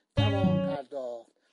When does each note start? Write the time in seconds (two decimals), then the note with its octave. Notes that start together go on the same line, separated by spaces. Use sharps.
0.17 G#2 C#4
0.43 D#3 F#3